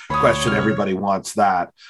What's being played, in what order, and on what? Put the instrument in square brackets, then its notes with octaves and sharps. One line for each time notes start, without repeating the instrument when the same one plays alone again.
[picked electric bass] D2 [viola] C#5 [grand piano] B5 D#6
[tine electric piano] C3 F6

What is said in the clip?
question everybody wants that,